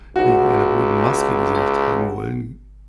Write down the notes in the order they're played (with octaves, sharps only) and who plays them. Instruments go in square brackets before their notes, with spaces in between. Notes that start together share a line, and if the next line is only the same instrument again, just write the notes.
[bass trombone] C#2 [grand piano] F#4